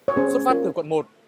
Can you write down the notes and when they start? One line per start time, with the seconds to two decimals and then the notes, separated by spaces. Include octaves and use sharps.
0.08 C#5
0.16 C#4 G#4 C5
0.50 C#4 F4 A#4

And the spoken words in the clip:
Xuất phát từ quận 1,